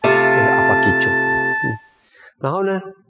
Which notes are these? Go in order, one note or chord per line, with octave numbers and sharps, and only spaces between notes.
C3 A3 F4 A5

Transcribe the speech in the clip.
这是阿巴吉咒，嗯，然后呢，